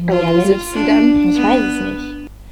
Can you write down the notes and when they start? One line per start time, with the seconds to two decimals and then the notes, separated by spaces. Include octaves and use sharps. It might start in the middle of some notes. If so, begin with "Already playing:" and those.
0.11 F4
0.73 D4
1.35 B3